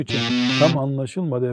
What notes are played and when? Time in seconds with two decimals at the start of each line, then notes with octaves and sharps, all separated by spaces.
0.10 A#2
0.30 B2
0.49 C3